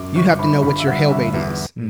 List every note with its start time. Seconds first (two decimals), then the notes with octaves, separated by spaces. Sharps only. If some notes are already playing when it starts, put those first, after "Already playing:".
Already playing: F#2 D6
0.15 G1 C#6
0.39 G1 B5
0.62 G2 B5
0.79 E5
0.86 G1 F#5
1.10 G1 E5
1.34 E2